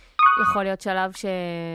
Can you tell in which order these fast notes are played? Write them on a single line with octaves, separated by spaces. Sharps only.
D#6 C#6 F#6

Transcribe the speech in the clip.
יכול להיות שלב ש...